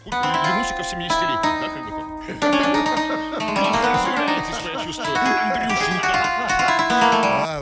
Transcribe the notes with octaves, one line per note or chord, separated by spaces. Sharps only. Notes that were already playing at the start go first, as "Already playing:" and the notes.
B3
C4
E4
F4
E4
D#4
D4
C#4
D4
D#4
D#4
D#4
A3
G#3
G3
A3
A#3
B3
C4
C#4
D4
D#4
E4
F#4
G#4
G4
G#4
G4
F#4
F4
F4
F#4
F4
E4
E4
B3
A#3
A3
G3